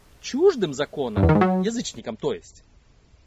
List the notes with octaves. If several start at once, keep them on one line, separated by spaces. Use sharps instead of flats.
G2
E2
D#3
G#2
F#3